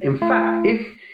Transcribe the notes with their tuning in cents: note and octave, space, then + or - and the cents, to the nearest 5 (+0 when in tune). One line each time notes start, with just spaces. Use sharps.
A3 -5 F4 -45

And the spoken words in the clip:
In fact, if,